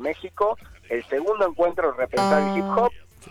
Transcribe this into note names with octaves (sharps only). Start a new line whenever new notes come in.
G3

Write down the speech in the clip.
México, el segundo encuentro Repensar el Hip Hop,